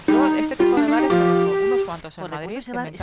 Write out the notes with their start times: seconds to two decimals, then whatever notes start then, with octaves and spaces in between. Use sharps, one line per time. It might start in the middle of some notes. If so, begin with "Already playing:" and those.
0.08 G3 D#4 G4
0.59 G3 F4 G4
0.77 D4
0.88 D4
0.93 D#4
0.99 G4
1.10 F3 F4 G4